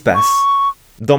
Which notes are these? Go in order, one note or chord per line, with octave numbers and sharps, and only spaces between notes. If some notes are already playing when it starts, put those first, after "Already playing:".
C#6